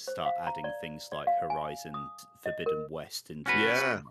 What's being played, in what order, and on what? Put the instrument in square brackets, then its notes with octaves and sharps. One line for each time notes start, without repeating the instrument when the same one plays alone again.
[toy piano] C5
F5
A#5
D5
D5
F5
G#5
D#6
D#5
A#4
[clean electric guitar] C#4 F#4 B4